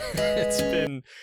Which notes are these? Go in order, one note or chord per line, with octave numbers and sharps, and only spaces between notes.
G#3 B4
B4
C#4 B4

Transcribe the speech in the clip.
it's been